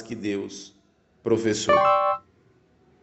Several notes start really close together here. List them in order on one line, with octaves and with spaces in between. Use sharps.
D5 C#6 G5 C6 E6